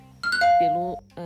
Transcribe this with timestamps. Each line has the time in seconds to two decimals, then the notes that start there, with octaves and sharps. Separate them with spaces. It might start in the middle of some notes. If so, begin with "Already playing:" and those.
0.23 F6
0.32 F#6
0.41 F5